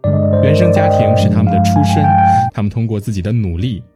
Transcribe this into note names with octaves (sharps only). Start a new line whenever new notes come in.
G2 D3 G#3 D5
D#5
D5
C5
A#4
D5
G5
D#5
G2 F3 G#3
F5
G#5
G5
G5
G5
A#2